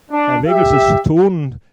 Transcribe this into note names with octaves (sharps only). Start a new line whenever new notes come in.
D4
G4 E5